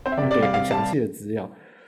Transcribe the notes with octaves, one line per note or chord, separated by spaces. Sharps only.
C4 C5
E5
D5
C3
D5
G3 F5
C4 F5
G3 A5